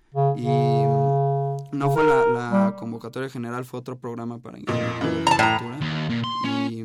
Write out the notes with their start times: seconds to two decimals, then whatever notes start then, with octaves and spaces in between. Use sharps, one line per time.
0.14 C#3
0.39 C#3
1.80 C#3
1.96 A#4
2.51 G3
4.67 A1 F2 A#2
5.01 F#2 E3
5.27 A5 A#5
5.39 A2 A#5
5.81 D#2
6.10 A#2
6.24 C6
6.45 C#4